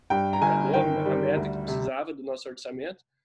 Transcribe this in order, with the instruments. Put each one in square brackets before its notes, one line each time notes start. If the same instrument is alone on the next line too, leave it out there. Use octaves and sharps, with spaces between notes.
[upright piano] G2 G5
A#5
G1 G#5
D#3 G5
G3
D2
C3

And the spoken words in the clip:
arrecadou a meta que precisava do nosso orçamento.